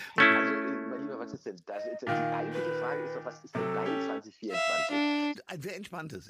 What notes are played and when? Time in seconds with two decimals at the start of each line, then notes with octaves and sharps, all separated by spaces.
0.18 A3 C#4 E4
1.73 D#5
2.07 A#2 D#3 F5
2.53 B4
3.55 C3 F#3 A4
3.85 C#4 G4
4.50 E5 F5
4.91 D4